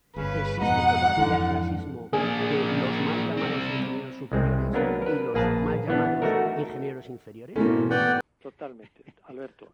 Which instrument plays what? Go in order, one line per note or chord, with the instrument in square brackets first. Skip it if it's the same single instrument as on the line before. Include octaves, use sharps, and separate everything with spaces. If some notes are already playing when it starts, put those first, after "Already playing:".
[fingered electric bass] G1 [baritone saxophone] C#3 [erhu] B4
[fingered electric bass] F2 G#2 B2 [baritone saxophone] D#4 [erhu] F#5
[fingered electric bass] F2 G#2 E3 [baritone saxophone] D3
[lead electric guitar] A#3 D4 [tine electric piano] G#4
[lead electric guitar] G3 C4
[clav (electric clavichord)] C2 G#3 C4
F#3 A#3 B3 D4 A#4 B4
A#4 B4
A#1 A#3 G#4 B4 A5
E3 B3 D4
A3 D#4 F#4 A4 A#4
[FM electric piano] G#2 B2 E3 [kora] A3 [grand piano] A#3 C4 C#4
[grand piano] B3 [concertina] D5 F#5 G5